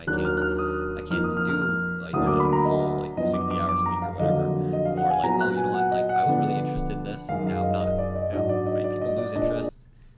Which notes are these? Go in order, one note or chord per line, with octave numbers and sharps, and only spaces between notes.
D#2 D#3 F#3 A#3 D4 F#6
F6
F#6
F6
D#6
F2 F3 A#3 D#4 F6
D#6
F6
F6
F6
D2 D3 F#3 A#3 D4 D#6
D6
B5
A#5
D#5
F#2 F3 B3 D4 D#5
D6
D6
D6
A#5
F5
F2 D3 F#3 A#3 D4 D#5
D#5
F5
F#5
G#5
A#2 F#3 B3 A#5
F#6
G#5
F#5
D#5
F#5
D3 F3 B3 D4
F#2 D#3 G#3 F5
F5
D#5
D#5
D5
D#5
G#2 F#3 D4 D#5
D5
D#5
D5
D#5
D5
A#2 G#3 D4 D#5